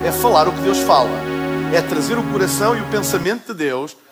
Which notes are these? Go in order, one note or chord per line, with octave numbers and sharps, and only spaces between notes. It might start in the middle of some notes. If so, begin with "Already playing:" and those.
Already playing: D#2 D#3 C#4 F#4
C#4 F#4
C#4
D#2 C#3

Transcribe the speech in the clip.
É falar o que Deus fala. É trazer o coração e o pensamento de Deus